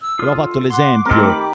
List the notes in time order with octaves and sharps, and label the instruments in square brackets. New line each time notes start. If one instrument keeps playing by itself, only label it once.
[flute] E6
[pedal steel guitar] F4 D#6 F6 [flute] A4
[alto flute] F#5 [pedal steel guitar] C6 [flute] D6
[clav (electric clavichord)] D#3 A#4 [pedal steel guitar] A3 G4 [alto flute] C4
[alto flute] G4 [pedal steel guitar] B5